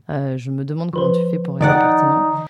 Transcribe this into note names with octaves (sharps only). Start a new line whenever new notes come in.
F3 B4 C5
D#3 D#4 D5 F#5